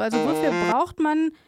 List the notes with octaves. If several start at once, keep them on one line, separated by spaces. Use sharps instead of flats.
D#3
C#3
D#3
F3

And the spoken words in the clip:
Also wofür braucht man